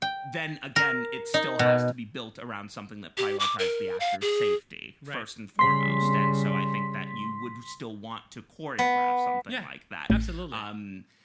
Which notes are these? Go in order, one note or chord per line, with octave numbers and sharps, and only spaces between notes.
G5
A#4
D#4
B2
G4
D6
A#4
F5
G#4
C#3 G3 C6 B6
B3
A1